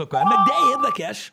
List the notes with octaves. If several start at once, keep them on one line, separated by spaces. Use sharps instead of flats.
G5
G#5
D6